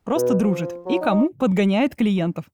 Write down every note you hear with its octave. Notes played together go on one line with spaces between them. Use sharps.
B2
F3
F#3
D#4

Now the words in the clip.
просто дружит и кому подгоняет клиентов.